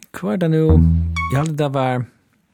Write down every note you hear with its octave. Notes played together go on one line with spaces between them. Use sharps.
E2
C#6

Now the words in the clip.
hva er det nå? Jeg hadde det var,